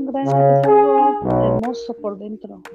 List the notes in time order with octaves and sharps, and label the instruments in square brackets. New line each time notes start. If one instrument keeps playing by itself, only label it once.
[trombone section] C#3
G#4
B1